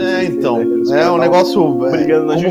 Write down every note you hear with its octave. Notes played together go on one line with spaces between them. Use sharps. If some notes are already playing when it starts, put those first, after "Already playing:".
Already playing: A#3 C#4 F4
A#3 C#4 F4
C#4 F4 C5 F5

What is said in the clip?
É, então. É um negócio. É, brigando na como